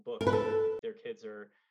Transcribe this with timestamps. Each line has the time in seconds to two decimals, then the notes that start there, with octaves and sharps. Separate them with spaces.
0.21 A#4
0.27 B4
0.33 A4